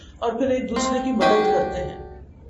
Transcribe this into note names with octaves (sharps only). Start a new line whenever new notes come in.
C4
D4 F#4 G4 G5 G#5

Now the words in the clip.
اور پھر ایک دوسرے کی مدد کرتے ہیں۔